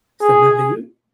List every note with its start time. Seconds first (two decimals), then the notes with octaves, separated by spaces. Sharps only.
0.21 G#4